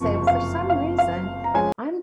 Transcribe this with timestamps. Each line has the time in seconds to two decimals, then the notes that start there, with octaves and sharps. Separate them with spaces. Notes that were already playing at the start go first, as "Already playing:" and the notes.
Already playing: F#1 F2 C3 F3 C#6
0.27 F5
0.70 F5
0.98 F5
1.44 A#5
1.54 F3 G#3 C#4 G#5